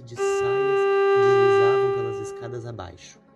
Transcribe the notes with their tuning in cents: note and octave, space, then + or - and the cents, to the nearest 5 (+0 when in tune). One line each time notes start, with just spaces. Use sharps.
G4 +15